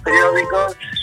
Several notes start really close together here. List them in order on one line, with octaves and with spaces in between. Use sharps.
A4 C5 A#5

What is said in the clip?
periódicos